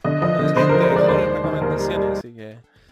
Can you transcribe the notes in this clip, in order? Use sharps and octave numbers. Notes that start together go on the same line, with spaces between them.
D3 D#5
F3 D#5
D3
D3 C5
F3 A#4
C5
G#3 D5
D#2 C5
D#3
D#3
D#2 A#4
G3
G3